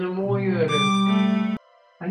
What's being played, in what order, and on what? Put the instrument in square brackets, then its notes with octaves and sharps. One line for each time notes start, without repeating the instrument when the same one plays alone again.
[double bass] B2 G3
[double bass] G3 [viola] D6
[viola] A3